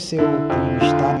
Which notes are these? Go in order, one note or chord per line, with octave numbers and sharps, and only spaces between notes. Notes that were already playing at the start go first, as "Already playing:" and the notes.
D3 E4
F2
D3 F4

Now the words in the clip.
seu primo está não